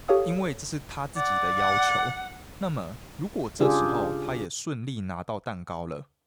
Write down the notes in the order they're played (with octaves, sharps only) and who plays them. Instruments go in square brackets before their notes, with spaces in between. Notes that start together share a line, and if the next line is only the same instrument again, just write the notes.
[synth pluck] G4 A4 C#5 F5 D#6
[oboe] D5 [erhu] F#5
[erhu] F#5
[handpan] C#3 D4 F4 G4 G#4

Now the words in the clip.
因为这是她自己的要求。那么，如果这时候她也顺利拿到蛋糕了，